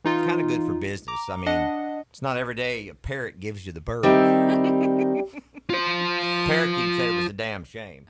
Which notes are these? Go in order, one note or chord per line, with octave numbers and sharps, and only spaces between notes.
E3 D#4 F4
A#5 D6
D4 D#5 F#5
D#3 G3 C4 D#4 E5
F4 C5